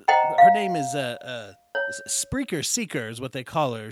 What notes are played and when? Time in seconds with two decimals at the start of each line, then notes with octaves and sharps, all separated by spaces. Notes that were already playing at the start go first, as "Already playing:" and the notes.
0.08 C5 D#5 F#5 G5 A#5
0.38 F5
1.75 C#5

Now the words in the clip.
uh, her name is uh, uh, Spreaker Seeker is what they call her.